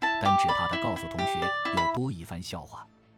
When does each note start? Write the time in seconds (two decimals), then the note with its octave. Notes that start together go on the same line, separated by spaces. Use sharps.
0.02 E4 A5
0.25 G4 D6
0.48 D5 B5
0.73 E4
0.96 E4
1.18 G4
1.42 D5
1.65 E4
1.77 B5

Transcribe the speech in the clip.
但只怕他告诉同学，又多一番笑话。